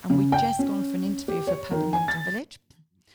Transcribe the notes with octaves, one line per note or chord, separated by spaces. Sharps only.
C#3
G5
C#4
G4
C#5
D#3
G#5
A6